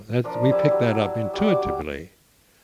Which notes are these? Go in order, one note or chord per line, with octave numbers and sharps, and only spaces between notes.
F3 D4 A#4 A#5
G3 E4 A5 B5
F#3
G3 F#4 D6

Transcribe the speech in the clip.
That's we pick that up intuitively.